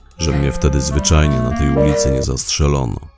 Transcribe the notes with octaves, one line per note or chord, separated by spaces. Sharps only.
F3
A3
G3
A3
A#3
G3 A#4 D5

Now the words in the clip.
że mnie wtedy zwyczajnie na tej ulicy nie zastrzelono